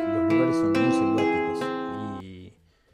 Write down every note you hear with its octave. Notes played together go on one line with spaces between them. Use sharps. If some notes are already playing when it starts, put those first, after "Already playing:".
Already playing: E4 F4
E3
C4
G#4
C4